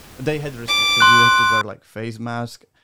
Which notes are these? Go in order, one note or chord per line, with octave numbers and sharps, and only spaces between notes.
D6
C6 F#6